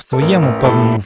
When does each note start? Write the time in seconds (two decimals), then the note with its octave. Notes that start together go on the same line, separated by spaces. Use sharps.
0.13 A4
0.21 A1 A#4
0.42 A1
0.59 G4
0.64 A2 A4